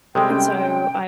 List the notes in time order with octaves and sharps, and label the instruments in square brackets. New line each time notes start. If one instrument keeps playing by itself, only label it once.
[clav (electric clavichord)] C3 G3 G#3 [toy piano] A4 [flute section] G5
[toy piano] C#4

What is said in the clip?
And so I